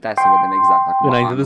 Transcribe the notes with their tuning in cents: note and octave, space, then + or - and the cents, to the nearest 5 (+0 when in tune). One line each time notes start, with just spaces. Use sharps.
G5 +0 C6 +0